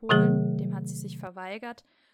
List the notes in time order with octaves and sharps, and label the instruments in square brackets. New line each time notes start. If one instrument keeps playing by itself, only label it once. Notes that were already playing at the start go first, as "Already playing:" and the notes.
[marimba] C3 D#3 F#3 A3 G#4